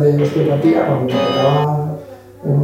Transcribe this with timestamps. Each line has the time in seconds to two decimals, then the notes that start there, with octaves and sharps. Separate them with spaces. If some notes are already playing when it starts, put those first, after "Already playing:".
0.19 F#2 A#2
0.62 A#3 B3
1.10 F#2 C#3 F#3 G3 C4 B4 E5 D#6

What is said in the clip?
de osteopatía, cuando me tocaba,